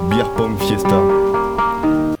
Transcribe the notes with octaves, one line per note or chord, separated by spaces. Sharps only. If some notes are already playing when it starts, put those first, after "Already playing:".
Already playing: G3
C#4
A#3
G3
G3
A#3
A#3
A#3
D#3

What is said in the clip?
beer pong fiesta